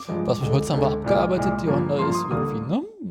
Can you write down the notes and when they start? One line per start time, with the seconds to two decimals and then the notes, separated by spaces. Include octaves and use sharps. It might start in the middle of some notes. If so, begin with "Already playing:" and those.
Already playing: D6
0.08 G2 F3 G#3
0.41 D2 D3 G#3
0.73 D2 D3 G#3
1.04 C2 A#2 G#3
1.36 C2 A#2 G#3
1.67 G2 F3 A#3
1.99 G2 F3 A#3 C6
2.15 D#6
2.31 D#2 D3 G3 A#3 D#6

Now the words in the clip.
was mit Holz haben wir abgearbeitet? Die Honda ist irgendwie, ne?